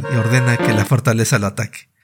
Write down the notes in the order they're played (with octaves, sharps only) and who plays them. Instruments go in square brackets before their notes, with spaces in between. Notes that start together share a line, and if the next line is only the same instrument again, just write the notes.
[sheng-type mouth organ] A#4 C5 C#5
[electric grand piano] F3 D4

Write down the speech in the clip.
y ordena que la fortaleza lo ataque.